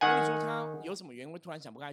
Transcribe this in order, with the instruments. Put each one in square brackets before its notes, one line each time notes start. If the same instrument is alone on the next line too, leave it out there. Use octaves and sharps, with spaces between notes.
[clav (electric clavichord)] D#3 F#5 G#5